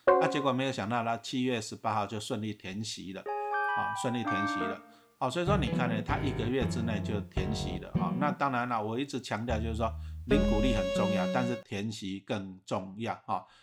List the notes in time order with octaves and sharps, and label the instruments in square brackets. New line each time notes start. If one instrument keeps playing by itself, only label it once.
[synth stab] C#4 F#4 C5
[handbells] G#4 C#5 G#5
G#5 D6 G6
B5
G5
D4 D#4 F5 D6 G6 C#7
A3 A#4 F5
[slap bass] C2 F#2 D3
E3 F#3 A#3 B3
G#1 G2 C3
F#2 E3 F3
F#1 D2
E3 F#3 G3 A#3
[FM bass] D#2
[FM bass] E1 [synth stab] G#3 [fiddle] C#5
[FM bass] F#3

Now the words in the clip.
啊，结果没有想到，他七月十八号就顺利填席了，好，顺利填席了，好，所以说你看呢，他一个月之内就填息了，哈，那当然了，我一直强调就是说，零股利很重要，但是填息更重要，哈，